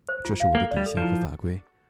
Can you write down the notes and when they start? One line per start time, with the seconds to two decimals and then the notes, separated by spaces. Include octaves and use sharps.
0.09 C5
0.25 F4
0.40 F5
0.55 A#3 A4
0.71 D5
0.77 G3
0.86 A4
0.97 F3
1.02 E4